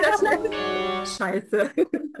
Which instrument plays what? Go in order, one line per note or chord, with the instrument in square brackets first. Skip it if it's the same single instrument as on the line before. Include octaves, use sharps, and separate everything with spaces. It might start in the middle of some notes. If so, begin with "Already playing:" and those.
[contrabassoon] G#2
[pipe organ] G3 F#4 [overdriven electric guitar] C#5 F#5 [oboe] D5